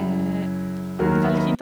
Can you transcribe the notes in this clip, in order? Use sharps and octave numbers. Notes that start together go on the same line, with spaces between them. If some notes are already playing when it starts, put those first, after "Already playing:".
Already playing: F#2 C#3 F#3 E4
D#2 D#3 F#3 F#4 A#4
E5
B4 D#5